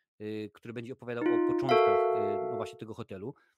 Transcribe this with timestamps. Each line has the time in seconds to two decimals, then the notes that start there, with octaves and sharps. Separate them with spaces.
1.21 D#4 F4
1.69 F#4 A4 A#4 E5 F5